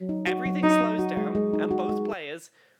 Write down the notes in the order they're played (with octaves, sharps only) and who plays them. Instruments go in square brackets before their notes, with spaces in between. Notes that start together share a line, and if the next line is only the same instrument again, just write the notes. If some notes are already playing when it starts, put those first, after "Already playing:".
Already playing: [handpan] F#3
D#4
F#4
F#3
[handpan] F#3 [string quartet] D#4
[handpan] D#4
F#4
G#3
G#3
D#4
F#4
G#3